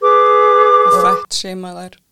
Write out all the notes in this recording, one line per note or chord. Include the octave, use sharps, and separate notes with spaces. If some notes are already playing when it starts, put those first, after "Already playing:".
G#4 B4 D6